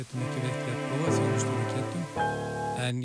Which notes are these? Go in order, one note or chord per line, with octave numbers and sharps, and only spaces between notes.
D3 C4 E4
A2 G3
D1 G#5 G6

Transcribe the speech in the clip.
getum ekki veitt jafn góða þjónustu og við getum. En